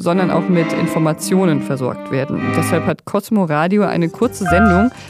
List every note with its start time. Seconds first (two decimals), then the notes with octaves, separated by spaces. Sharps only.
0.12 D#3 G3 D4 G4
0.53 E3 A3 C#4 D#4 E4 C5
1.18 G3 D#4
1.93 D4
2.38 G#2 B3 C4 G4 D#5
3.82 G4
4.46 E2 F5 D#6 G6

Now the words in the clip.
sondern auch mit Informationen versorgt werden. Deshalb hat Cosmo Radio eine kurze Sendung